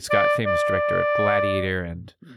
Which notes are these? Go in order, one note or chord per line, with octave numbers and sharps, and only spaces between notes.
D5
D5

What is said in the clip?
Scott, famous director of Gladiator and